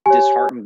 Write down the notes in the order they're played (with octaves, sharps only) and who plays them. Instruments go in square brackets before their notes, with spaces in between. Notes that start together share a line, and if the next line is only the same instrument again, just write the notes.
[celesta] G4 C#5 G#5